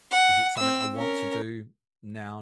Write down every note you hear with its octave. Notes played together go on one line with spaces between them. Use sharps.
F#5
C4 E6
C#4 A#4